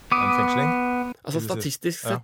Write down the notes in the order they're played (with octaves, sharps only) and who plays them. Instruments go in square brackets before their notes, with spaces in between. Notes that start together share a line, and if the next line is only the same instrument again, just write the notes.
[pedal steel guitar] B3 D6 D#6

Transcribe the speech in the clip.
en fengsling? Altså Statistisk sett Ja.